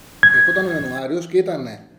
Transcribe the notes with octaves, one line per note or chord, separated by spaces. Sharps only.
G#6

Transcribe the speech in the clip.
ερχόταν ο Ιανουάριος και ήταν